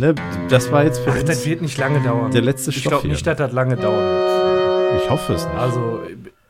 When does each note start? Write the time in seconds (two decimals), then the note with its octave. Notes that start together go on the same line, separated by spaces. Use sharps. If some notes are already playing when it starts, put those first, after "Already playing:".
0.17 F2
0.51 B2
1.78 C3
3.77 F#3 D#5
5.33 E3 C5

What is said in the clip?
Ne? Das war jetzt für Ach, das uns wird nicht lange dauern. der letzte ich Stoff glaube hier. nicht, dass das lange dauern wird. Ich hoffe es nicht. Also,